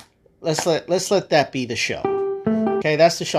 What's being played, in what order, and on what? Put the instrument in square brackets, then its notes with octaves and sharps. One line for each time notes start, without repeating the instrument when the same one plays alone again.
[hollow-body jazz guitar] G4
A3
G4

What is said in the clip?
let's let let's let that be the show. Okay, that's the show.